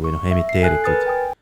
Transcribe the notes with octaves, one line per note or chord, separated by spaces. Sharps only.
C#6
E5
C7
A4 G#5 F#6
A#4 B4 D#6 A6
G5 G#5 D#6